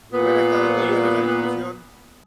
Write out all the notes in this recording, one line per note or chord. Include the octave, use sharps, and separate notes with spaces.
A#2 B3